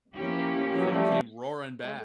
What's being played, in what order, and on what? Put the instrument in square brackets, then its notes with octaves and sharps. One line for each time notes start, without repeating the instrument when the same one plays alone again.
[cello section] F3 A#3 C#4 E4 G4
[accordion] E3 F#3
G3 A3